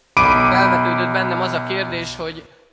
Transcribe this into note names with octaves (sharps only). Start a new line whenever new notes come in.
B1 B5 D6 D7 D#7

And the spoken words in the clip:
felvetődött bennem az a kérdés, hogy